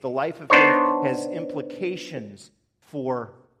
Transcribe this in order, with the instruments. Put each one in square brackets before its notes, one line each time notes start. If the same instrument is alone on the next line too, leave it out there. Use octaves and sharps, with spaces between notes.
[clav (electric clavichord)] B3 D4 D#4 C5 C#5